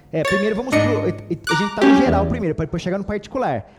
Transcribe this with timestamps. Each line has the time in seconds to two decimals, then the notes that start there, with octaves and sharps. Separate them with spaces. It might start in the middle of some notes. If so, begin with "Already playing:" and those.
0.25 C#5 A6
0.72 G#2 D4 D#5 C#7
1.47 A#5 D6 F#6
1.81 C#4 G4
2.06 E2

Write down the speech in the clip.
É, primeiro vamos pro. A gente está no geral primeiro, para depois chegar no particular.